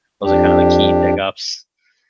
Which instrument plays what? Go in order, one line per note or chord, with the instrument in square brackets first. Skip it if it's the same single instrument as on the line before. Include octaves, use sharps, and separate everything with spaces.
[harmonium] F2 D4 G4